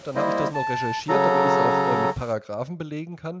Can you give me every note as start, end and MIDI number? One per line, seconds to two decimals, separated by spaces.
0.15 0.48 55
0.15 0.48 58
0.15 0.48 64
0.15 0.48 72
0.15 0.48 75
0.54 0.99 81
1.09 2.10 49
1.09 2.10 54
1.09 2.10 69
1.09 2.10 82